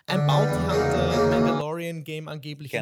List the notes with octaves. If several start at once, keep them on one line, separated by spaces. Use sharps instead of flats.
D3
G3 B3 D4
E2
C#3 F#3 A#3 D#4
E2
C#3 F#3 A#3 D#4
E3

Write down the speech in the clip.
Ein Bounty Hunter Mandalorian Game angeblich genau.